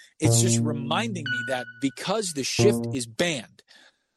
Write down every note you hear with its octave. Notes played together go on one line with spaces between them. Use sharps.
A#2
F#6
A#2